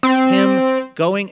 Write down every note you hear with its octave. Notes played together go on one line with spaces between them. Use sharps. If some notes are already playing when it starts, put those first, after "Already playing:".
C4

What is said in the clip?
him going